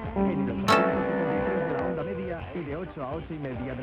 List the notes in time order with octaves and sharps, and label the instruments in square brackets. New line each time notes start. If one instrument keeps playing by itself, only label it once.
[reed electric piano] G3 [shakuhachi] C#4
[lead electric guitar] C2 [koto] A3 C#4 A4 [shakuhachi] B4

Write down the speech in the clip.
En el 873 de la onda media y de 8 a 8 y media de